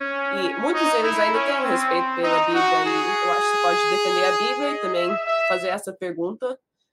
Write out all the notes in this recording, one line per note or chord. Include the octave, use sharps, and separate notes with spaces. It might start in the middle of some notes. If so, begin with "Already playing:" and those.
Already playing: C#4
C#4
D#4
E4
C#4
C4
D#4
F#4
G#4
D#5
E5
E5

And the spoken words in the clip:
e muitos deles ainda têm um respeito pela Bíblia e eu acho que você pode defender a Bíblia e também fazer essa pergunta